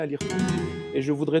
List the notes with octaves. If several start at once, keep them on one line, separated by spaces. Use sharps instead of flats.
G#3
F#3
B3
F3
G#4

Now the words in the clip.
à lire ton livre. Et je voudrais